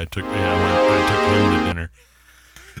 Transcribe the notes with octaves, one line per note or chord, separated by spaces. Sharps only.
A#3 C4 D#4 G4 G#4 C5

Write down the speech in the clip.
I took I went I took him to dinner